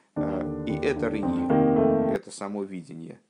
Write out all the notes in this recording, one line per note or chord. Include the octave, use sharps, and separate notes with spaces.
D#2 D4
D3
D#2
D3
F2 C4
C3 D#3 A#3
F2 A3